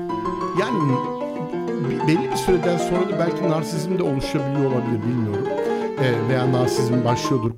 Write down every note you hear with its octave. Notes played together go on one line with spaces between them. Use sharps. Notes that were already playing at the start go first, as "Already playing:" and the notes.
Already playing: F3
A2 B5
F#3 C6
F#3 C#6
C3 C6
D#3 B5
C6
B3 B5
B3
D4
B3
F3
A#3
C3
C3 A5
C3 G#5
C3 G5
A#3 G5
A#3 F5
F3 D#5
G#3 E5
D#3 D#5
D#3 A4
D4 A4
A3
F#3
G3
C#4
C#4
C#4
C#3
A3
E3
A2
E3
G3 G4
D4 G#4
A#4
A#3 G#4
G3 A4
D3 G#4
A#3 G4
A2 G4
F3 G#4
G4
F3 G#4
G#3 A4
D#3 D#5
D#3 A5
D#4 C6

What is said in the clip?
yani belli bir süreden sonra da belki narsizm de oluşabiliyor olabilir bilmiyorum. E, veya narsizm başlıyordur.